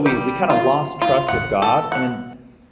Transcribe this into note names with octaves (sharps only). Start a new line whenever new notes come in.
G3
F4
F4
F#5
A4
F#5